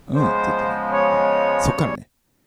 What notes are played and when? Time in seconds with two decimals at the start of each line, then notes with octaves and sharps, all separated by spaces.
0.14 C#3 F3 G#3 B3 C5
0.92 C#5
1.69 E2 B2 G3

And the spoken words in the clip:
うんって言ってね。うん、そっからね、